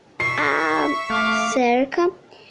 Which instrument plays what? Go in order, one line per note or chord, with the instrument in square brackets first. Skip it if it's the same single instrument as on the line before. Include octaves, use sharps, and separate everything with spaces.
[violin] E5 C#6 [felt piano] C7
[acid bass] A3 [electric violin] F5 D6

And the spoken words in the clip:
acerca